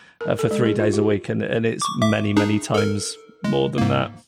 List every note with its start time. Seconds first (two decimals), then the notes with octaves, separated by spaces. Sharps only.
0.21 A#4
0.39 A4
0.51 G#3
0.65 G#4
0.80 F4
0.93 G4
1.82 C#6 D6
2.01 E5 D6
2.37 D4 D#4 G#4
2.74 A4 A#4
3.44 G#3
3.78 G#2 A#3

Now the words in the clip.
uh, for three days a week, and, and it's many, many times more than that.